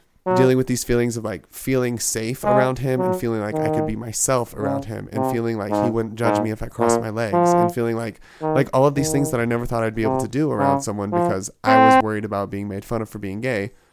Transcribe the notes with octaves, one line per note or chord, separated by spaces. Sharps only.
F#3
G#3
F#3
D#3
C#3
C3
G#2
G#2
A#2
F3
D#3
D#3
C3
C#3
F3
C4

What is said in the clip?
dealing with these feelings of like feeling safe around him and feeling like I could be myself around him and feeling like he wouldn't judge me if I crossed my legs and feeling like like all of these things that I never thought I'd be able to do around someone because I was worried about being made fun of for being gay.